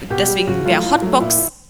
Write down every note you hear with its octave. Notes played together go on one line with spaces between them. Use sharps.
B2 G4
G3
C#3 F#4
F#3 A3 F4
A2 F4
F#3 A3
A#2 E4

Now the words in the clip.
deswegen wäre Hotbox